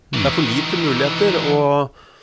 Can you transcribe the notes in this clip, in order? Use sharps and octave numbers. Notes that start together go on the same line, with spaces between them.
D#3 E3